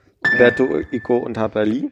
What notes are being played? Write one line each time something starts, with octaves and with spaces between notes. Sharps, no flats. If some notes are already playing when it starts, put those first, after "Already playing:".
A6